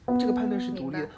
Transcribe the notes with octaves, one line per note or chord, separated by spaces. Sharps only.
B3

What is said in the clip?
这个判断是独立的。